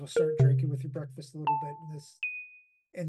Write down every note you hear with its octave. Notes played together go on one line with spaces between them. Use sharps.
A#4
C3
A5
D#7